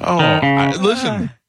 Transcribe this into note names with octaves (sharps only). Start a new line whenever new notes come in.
D#3
C#3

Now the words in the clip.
Oh, I, listen,